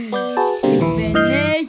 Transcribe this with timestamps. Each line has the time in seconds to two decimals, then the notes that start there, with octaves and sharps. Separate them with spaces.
0.12 B3 D5 G6
0.37 F#4 G#4 B4 A5
0.63 B2 D3 G3 A#3 C4
0.78 A#1 D#2 E3 E4
1.14 G2 E3 D#5 F6 G6 C7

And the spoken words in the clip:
Ich bin nicht